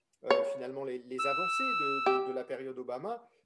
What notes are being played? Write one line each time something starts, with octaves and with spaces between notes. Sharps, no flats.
C#5
E6
G4